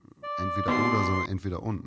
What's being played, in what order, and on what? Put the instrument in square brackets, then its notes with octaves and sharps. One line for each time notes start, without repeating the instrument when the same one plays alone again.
[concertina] D5
[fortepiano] D#2 [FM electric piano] B3 F#4 [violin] C6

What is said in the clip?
entweder oder, sondern entweder und.